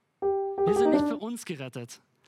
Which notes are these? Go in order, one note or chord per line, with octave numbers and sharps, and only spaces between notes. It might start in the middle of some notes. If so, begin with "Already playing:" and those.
G4
G4
G#4
G4
D#4
D4